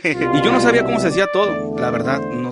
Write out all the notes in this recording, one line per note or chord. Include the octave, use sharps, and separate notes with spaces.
C2 B2 G3 F4
E5
D5
E2 D3 A3
D5
C5